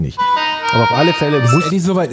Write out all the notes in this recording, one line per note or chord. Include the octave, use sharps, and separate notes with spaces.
B4
D#4
A#4
D#4
D5
E6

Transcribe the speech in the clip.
nicht. Aber auf alle Fälle Ist muss. Eddie soweit?